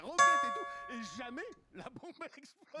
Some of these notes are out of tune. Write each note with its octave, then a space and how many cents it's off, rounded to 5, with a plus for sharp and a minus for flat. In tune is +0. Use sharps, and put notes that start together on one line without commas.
C#5 +25 F5 +0